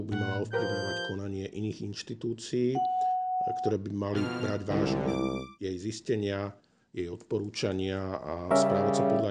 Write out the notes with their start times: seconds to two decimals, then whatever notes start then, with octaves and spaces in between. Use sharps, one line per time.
0.12 A2 F#5
0.53 F3 G4 A#4 B4 G6
2.75 F#5
4.13 F2 B2 F6
4.69 C2 F#2 D3 G3 G#3 E4
5.07 D6
8.51 C#3 G3 C#4 A#4 E5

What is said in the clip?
by mala ovplyvňovať konanie iných inštitúcií, eh, ktoré by mali brať vážne jej zistenia, jej odporúčania a správať sa podľa